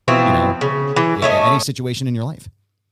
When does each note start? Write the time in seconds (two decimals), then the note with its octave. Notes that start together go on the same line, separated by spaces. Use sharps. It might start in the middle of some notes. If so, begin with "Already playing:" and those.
0.08 B2 E3 F3 C4
0.61 C#3
0.96 E3
1.22 A3 C#4 D#5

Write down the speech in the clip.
you know any situation in your life?